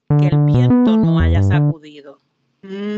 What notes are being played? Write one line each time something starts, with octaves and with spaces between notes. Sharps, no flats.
D3
D3
B2
B3
A3
E3
E2
G2
D3